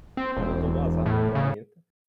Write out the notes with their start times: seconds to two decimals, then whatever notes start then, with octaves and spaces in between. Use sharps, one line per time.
0.17 C4
0.37 E1
1.06 A2
1.35 C#3